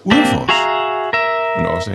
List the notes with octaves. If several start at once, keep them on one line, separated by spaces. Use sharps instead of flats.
A#3 C4 D4 G4
F#4 G#4 E5 F5 A#5
A#4 E5